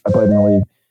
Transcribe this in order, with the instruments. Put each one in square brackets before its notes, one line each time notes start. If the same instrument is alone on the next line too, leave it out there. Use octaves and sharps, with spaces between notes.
[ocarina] C5
D#5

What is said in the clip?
I played in the league.